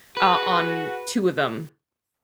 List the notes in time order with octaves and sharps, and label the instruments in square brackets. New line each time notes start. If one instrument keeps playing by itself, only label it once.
[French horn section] F#4 G#4 [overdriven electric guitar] B4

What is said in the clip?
Uh, on two of them.